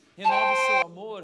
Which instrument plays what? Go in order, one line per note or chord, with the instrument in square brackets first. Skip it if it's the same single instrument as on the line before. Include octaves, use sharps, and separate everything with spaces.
[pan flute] A5
[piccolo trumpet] C5 [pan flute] G5